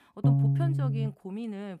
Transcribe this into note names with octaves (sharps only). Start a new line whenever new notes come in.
C#3